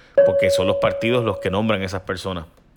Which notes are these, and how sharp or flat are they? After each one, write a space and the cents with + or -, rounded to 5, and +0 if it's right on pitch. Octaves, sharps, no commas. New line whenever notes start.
C#5 +15